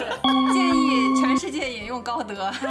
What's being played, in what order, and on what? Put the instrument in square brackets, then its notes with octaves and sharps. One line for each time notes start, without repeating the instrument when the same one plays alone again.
[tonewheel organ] C4 C#6